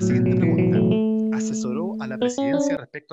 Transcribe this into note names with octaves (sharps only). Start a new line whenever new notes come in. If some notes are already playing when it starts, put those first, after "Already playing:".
Already playing: A2 F#3
B2
F#3
E3
F#3
A3
A3
B3
C#4
D4